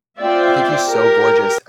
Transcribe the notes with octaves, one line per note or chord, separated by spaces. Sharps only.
C4 F4 D5 E5 G5
G4 A#4